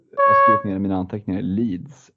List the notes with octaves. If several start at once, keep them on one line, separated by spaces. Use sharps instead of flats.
C#5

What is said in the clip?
har skrivit ner i mina anteckningar, Leeds.